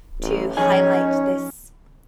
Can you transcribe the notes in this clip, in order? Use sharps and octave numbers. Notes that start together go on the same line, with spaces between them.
A1
F3 C#4 D#4 G#4 C#5 G#5